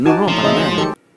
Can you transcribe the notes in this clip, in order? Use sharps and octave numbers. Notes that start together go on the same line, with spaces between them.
D#4 F#4 G#5 A5 D6
A2 F3 F#3 C#6
C#3 G#3 C5 D#5 E5
D#3 G4 A4 C#7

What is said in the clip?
No, no, para nada.